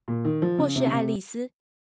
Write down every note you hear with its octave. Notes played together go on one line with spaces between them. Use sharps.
A#2
D#3
F3
C#3
C3
C#3
C3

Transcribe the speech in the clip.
或是爱丽丝，